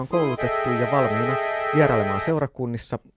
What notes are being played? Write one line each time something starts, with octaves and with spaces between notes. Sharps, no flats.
A3 E4 C6 D#6
G#4 A4 D#5 E5 G5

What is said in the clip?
on koulutettu ja valmiina vierailemaan seurakunnissa.